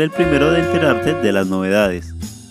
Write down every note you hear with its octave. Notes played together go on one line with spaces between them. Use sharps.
F4 C#5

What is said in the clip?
el primero de enterarte de las novedades.